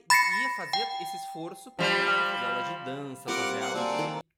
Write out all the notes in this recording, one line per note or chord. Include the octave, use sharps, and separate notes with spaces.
B5 A6 A#6 C7 C#7
G5
F3 G3
G3 C4 F4 A#4 F#5 D6
A#3 F#5
A#3 C4 F#4 A4 D5 G#5
D#3 A#4 C5